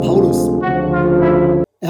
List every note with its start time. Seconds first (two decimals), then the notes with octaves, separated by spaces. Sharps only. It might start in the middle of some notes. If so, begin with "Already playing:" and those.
Already playing: D2 C3 F3 G#3
0.62 D2 C#3 F3 F#4
0.92 F4
1.21 E4